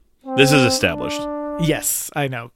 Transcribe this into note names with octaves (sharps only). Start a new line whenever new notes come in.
C4
D4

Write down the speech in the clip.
this is established. Yes, I know.